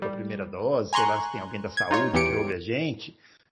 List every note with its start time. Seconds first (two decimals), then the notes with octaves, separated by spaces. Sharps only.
0.02 G3
0.93 G#5 A#5 C6 C#6 F#6
1.77 G#6
1.91 D#4 F4 C#5
2.14 E2 E3 G4 C#7 D7